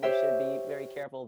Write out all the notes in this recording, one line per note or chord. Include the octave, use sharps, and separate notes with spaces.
G4 C5 C#5 E5 G5